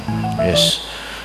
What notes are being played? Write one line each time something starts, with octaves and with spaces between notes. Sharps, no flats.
A2 E3 G#5
F#5
E5
E3 D5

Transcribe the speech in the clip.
yes